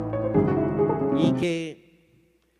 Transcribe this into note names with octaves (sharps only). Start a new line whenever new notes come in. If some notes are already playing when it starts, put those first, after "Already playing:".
Already playing: A1 A2 E3 D#4
C#5
C5
G#1 F#2 C#3 G#4
F#4
E4
G#4
A4
C#4
C#4
C3 F#3 C4